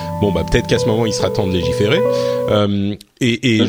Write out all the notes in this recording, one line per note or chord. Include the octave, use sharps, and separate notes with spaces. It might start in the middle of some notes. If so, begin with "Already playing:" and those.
Already playing: F#2 E3 B3 D5 A5 B5
G3
B2 B4
G3 A4
B2 B4
B4
B3 C#5